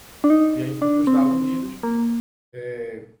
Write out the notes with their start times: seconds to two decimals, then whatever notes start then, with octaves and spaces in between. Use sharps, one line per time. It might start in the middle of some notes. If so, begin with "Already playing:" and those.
0.24 D4
0.30 D#4
0.82 D4
1.07 C4
1.83 A#3